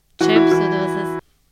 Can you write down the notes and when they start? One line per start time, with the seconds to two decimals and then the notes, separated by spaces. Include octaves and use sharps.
0.20 E3 F#4
0.36 E4
0.52 E3 E4